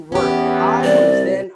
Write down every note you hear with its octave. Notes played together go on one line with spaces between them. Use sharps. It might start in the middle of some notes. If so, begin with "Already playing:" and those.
E2 B3 C#4 G4
C2 D5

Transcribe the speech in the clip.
work, I was then